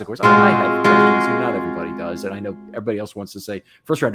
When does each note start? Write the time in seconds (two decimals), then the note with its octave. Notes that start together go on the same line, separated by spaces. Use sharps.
0.23 G#3 C4 F4 F#4
0.84 G#3 F4 F#4